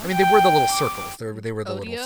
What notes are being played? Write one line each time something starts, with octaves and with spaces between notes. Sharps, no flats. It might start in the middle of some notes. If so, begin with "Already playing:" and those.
G5
D6